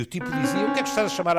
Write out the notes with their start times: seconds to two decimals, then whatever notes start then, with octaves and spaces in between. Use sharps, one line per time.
0.21 B3
0.32 C4
0.44 C#4
0.55 C#4
0.67 C#4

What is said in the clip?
o tipo dizia: O que é que estás a chamar